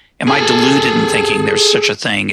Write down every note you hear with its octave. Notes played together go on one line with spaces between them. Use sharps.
G#4 A4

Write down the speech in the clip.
am I deluded in thinking there's such a thing